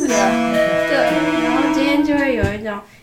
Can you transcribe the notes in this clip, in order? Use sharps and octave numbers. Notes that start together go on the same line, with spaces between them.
E3 A#3
D#5
D#4